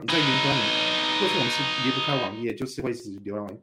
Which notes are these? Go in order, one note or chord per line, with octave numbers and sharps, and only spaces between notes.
D#4 B4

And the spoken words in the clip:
你在云端里，过去我们是离不开网页，就是会一直浏览。